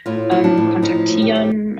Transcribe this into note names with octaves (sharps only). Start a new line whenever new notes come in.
A2 F4
F3
D4
A2
F3 D#4
A2
G4
F3